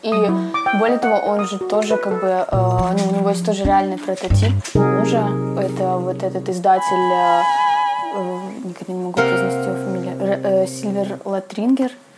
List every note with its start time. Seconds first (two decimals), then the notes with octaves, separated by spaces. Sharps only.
0.12 D#6
0.29 E4
0.54 D6
0.66 G5
0.88 D#5
1.03 F#5
1.26 A#4
1.39 D#6
1.61 F#4
1.74 A4
1.91 B4
2.11 A4
2.53 A#2
2.78 F3
3.65 D4
4.30 G2
4.75 C3 F#3 D#4 G#4 A#4
6.77 G#5 B5
9.17 C3 A#3 A#4 F5 F#5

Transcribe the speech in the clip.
И Мгм. более того, он же тоже как бы, э, ну, у него есть тоже реальный прототип у мужа. Это вот этот издатель, э, э, никогда не могу произнести его фамилию, э, Сильвер Латрингер.